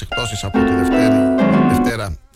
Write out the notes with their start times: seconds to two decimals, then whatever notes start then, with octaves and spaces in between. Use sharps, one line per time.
0.12 F5
0.54 A3 C4 F4 F#4 A4 A#4
0.91 D#4 B4 E5
1.38 D#3 F#3 G#3 D4 C5
1.53 B3 D4 F4 F#4